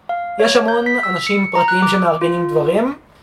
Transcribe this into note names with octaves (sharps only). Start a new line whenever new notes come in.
F5
C#5
G6
B6
E6
C#7
A#5
F#6
D6
F4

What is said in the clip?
יש המון אנשים פרטיים שמארגנים דברים,